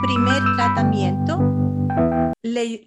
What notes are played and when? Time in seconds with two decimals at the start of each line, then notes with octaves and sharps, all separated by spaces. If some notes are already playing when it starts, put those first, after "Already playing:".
Already playing: G2 G3 B3 B5 D6
0.15 G2 G3 B3 E6
0.30 G6
0.46 E6
0.61 B5
0.76 G2 D3 G3 B3 G5
1.37 G2 D3 G3 B3
1.90 G5
1.97 E2 E3 B3 E4 E5
2.12 G5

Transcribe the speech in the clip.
primer tratamiento, le,